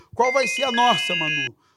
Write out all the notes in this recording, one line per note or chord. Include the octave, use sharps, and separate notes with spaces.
C7
D#7
F#7
G#6
F#7
E7
F7
D#7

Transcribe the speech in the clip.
Qual vai ser a nossa, Manu?